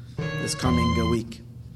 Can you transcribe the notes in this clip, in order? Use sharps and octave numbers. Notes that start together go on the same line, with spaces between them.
D3 D#3 C#5
E2 C6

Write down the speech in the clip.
this coming uh, week.